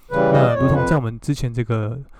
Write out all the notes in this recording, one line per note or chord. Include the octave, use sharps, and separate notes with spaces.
C#3 E3 G3 B4
D#5
D5
F2 C#5
B4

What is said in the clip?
那如同在我们之前这个